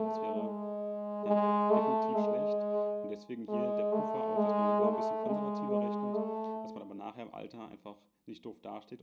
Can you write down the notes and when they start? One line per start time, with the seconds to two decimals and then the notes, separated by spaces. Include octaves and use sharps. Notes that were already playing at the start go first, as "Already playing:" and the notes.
Already playing: A3
0.36 G#3
1.26 G#3
1.70 A3
2.15 G#3
3.48 G#3
3.93 A3
4.37 G#3
4.82 A3
5.26 G#3
5.71 G#3
6.15 A3